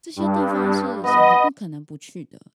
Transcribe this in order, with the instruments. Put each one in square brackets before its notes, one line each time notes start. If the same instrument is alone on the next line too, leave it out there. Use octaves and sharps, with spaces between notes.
[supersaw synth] G2
[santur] B3 B4 [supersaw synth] D#5